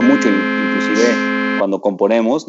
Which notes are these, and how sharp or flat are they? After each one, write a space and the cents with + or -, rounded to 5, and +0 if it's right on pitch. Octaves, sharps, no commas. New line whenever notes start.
G#3 +40 C4 +0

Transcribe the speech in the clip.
mucho, inclusive cuando componemos,